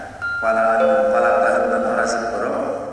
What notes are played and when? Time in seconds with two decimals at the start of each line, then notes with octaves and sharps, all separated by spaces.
0.22 F6
0.80 C5